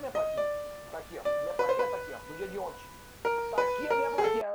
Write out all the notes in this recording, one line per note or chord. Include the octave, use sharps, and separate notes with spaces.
D#5
D5
D5
B4
C5
B4
A#4
B4
A#4
G#4
A4